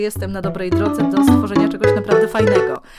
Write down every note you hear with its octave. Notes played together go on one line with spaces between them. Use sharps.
F#2
E3
F#2 E4
D4
E3 C#4
C#4
F#2 B3 D4
E3 C#4 E4
G#2 G#4 B4
E3 F#4 A4
G#2 A4
B4
F#4 A4